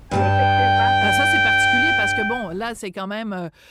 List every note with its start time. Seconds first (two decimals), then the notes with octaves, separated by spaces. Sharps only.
0.11 G2 A4 G5 A5